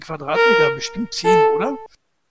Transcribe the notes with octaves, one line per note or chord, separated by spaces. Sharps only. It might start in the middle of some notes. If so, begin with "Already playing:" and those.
A#4
A4